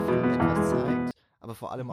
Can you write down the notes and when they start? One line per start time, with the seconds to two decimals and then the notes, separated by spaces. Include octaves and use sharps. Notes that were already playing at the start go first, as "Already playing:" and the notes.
Already playing: E2 G#3
0.08 B2
0.23 B3
0.40 E2
0.56 G#3
0.72 B2
0.88 B3